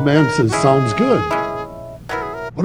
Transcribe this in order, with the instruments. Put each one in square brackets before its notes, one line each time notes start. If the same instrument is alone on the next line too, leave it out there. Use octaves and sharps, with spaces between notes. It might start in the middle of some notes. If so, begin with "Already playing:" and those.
Already playing: [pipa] D#3 A#3 B4
[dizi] A#4
F#4
[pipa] G#3 C#4 E4 [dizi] G#4
[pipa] G#3 C#4 E4
[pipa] F#3 B3 E4 [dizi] A#4
[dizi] G#4
A#4